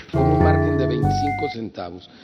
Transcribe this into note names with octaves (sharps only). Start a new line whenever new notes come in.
E2 C#3 E4 G#4 C5 E5 G5
F2 D3 E4 G#4 A6
G1 F#5
C7